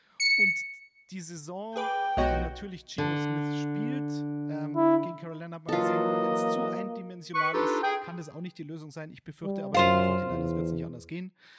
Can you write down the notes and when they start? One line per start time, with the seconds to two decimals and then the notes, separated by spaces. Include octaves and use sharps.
0.20 C#7
1.76 G#4 B4 G5 D6
2.17 B1 G#3 B3 F#4 G4 C#5 D#5
2.98 D3
4.76 E4
5.69 E3 F#3 A#3 F4 A4 D#5
7.34 B4 C#6
7.53 D4 D#4 F4 G4 A4 B4
7.82 G#4 G5
9.44 G3
9.74 F#2 F4 C5 F5
10.30 E2